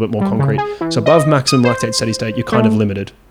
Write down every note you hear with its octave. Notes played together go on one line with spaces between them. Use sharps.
G3
C#3
G#4
E3
D#5
D#6
C5
A3